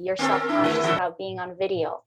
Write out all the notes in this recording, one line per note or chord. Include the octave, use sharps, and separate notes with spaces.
A#3 C4 A4
A#4
D4 E4
E2 A3 E4
E3 F#4 A4